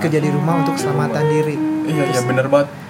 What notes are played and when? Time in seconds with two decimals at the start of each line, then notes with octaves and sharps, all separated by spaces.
0.19 F#3
0.51 C#4
0.81 G4
1.18 A#4
1.54 D#4
1.93 F#4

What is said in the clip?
kerja di rumah untuk Di keselamatan diri Iya, iya bener banget.